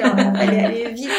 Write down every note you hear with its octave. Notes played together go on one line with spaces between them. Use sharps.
G3
G3